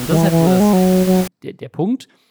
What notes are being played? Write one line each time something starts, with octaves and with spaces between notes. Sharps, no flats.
D#3
E3
E3
F#3
G#3
F#3
F#3